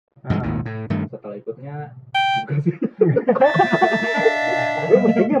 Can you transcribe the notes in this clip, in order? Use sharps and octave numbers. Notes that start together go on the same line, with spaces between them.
G2 E3 F#3 G#3
G#1 D#2 A#2
A2
G2 D#3 A3
G5
E5 A6
D4 D#5 F5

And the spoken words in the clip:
Ah, setelah ikutnya bukan sih. Lu mestinya